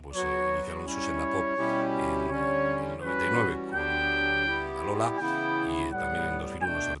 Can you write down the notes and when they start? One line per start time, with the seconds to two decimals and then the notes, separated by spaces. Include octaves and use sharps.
0.13 F#3 B3 F#4 C#5
0.85 G3 C#4 E4 C#5
1.57 B2 G3 C#4 E4 G4
2.30 D3 G3 C#4 C#5
3.02 E3 G3 C#4 F#4 B4
3.74 D3 F#3 B3 D4 G4 G5
4.47 G3 B3 E4 G4
5.19 C#3 E3 B3 E4 G5
5.91 A2 G3 B3 F#5
6.63 B2 A3 D4 G5